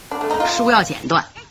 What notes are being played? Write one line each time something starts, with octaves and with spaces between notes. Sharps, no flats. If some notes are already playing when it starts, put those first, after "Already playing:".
D4
A3
D#4
F4